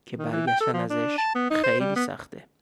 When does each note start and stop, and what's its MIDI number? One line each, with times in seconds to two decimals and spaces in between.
0.19 0.30 51
0.32 0.43 52
0.48 0.56 79
0.61 0.71 69
0.74 0.85 53
0.90 1.14 62
1.18 1.32 81
1.35 1.46 59
1.51 1.60 63
1.64 1.78 72
1.80 1.94 55
1.96 2.04 59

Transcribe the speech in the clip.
که برگشتن ازش خیلی سخته.